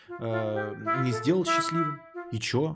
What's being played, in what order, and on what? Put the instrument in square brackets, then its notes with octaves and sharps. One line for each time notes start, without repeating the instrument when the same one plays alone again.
[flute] F4
F4
G4
E4
F4
A4
E4
E4
F4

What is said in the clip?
э, не сделал счастливым. И что?